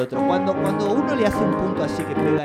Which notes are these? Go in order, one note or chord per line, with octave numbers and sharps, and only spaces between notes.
G2 C#4
D#3 G#3 C#4
G2 C4
D#3 G#3 C#4
G2
D#3 G3